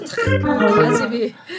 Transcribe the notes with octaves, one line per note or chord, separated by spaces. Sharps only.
A#4
G2 C5
D4
G#3 A#4
G#4
D#3 A#4
G#4
A#4